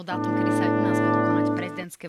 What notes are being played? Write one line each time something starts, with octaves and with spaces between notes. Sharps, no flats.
A2 B3 D4